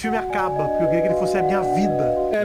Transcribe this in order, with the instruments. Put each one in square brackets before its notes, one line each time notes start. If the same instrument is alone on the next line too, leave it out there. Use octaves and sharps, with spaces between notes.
[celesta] F#4 F#5
D5 G#5
D4 D#5
B4 D#5
F#4 F5
D5 F#5
D4 F#5
D#5
B4
F5
F#4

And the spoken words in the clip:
filme acaba, porque eu queria que ele fosse a minha vida. É,